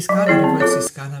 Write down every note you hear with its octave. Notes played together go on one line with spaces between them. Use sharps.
F#3
B3 E4 G#4 C#5
C4
F4 A4 C#5